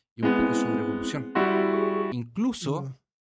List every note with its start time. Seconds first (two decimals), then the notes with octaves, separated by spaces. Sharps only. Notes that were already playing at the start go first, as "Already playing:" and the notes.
0.23 G#3 B3 C4 E4
1.35 G3 E4 F#4 C6
1.74 G#4 C#6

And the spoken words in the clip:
y un poco sobre evolución. Incluso Mm.